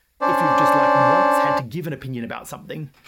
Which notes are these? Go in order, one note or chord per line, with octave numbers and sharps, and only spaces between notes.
C#4 D4 C5 D5